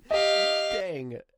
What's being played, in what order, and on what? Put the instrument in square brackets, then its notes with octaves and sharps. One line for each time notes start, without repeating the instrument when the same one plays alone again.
[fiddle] G4 F5 [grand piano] D#5